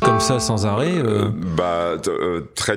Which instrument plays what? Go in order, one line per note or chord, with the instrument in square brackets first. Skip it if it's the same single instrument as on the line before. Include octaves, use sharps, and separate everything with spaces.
[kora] A3 G4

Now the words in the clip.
comme ça sans arrêt. Euh. bah très